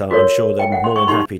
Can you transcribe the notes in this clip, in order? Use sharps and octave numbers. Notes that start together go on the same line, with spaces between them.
F#4 A#4 C#5
G5
F#5
C6
C#6
D#4 G4 C6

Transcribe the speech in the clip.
uh, I'm sure they're more than happy